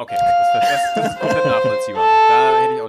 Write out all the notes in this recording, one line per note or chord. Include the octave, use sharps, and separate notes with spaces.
F5
C5
A4